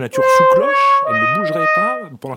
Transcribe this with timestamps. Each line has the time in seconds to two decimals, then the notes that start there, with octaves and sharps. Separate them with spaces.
0.14 C5
0.59 C#5
1.05 D#5
1.52 D#5